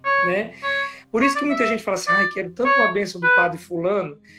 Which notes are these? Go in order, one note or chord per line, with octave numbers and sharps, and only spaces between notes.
C#5
C#5
C#5
D5
E5
D5
C#5
B4